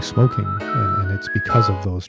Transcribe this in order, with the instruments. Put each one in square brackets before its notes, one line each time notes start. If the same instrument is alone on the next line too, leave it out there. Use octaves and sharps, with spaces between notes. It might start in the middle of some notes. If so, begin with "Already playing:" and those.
Already playing: [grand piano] E3 G#3 B3 D#4 G#4
[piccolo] D#6
E6
E6
[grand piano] A3 D#4 F#4 [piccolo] F#6
[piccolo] E6
F#6
G#6
[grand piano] G#3 C#4 G#4 B4 [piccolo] E6